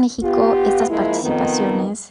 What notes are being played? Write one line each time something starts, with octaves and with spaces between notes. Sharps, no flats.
B3 F4 G4
F3 G#3 A#3 E4
F2 D#3 B3